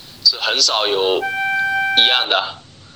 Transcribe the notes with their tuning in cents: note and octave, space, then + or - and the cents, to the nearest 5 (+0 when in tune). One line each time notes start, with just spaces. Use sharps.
G5 -5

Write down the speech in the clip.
是很少有一样的，